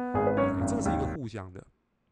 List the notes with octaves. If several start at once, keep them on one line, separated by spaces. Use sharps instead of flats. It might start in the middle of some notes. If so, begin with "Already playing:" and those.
Already playing: B3
G#1 G#4
B4
F#2 C#4 C#5
G#1
D#2